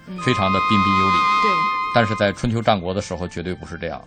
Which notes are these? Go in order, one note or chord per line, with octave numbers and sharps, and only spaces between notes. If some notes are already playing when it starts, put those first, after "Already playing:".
C6 D#6